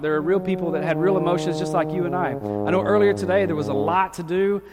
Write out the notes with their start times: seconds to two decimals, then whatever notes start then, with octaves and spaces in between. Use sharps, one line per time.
0.11 F#3
0.87 D#3
2.03 C#3
2.41 G#2
2.79 G#2
3.17 G2
3.55 G#2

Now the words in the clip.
There are real people that had real emotions just like you and I. I know earlier today there was a lot to do.